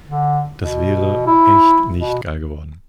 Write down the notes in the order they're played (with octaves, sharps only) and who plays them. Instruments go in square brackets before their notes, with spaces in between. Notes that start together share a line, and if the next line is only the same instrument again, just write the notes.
[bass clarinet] D3
B2
E4
B2